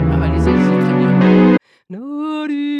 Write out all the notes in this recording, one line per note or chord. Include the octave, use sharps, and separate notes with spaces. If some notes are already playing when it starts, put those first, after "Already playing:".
Already playing: D#2 C#3 E3
C#3 F#3 B3 D4
F#3 B3 D#4 G#4 C5